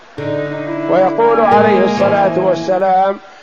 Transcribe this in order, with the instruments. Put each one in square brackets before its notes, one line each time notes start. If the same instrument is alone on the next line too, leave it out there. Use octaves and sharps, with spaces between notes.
[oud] D3 [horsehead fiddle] D#4
[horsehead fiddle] E4
A#3 G#5
[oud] G#3 A#4
E3 C5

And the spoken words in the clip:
ويقول عليه الصلاة والسلام